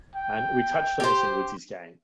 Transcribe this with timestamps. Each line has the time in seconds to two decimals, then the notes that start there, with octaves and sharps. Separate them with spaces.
0.16 G5
1.00 G4 C5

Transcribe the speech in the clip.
and we touched on this in Woodsy's game.